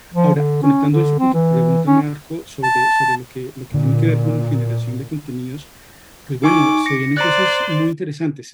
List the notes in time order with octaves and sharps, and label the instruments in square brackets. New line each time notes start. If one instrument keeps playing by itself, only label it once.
[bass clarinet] F3
D3
C#4
D3
C4
E3
C#4
[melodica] A5
[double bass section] A#2 [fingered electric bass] D3
[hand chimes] D#4 G#5 C#6 [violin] D6
[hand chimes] A#6 C#7
[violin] C5 D5 [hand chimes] A#5 F#6